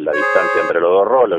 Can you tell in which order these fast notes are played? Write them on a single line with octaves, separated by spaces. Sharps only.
C#5 C5 G#4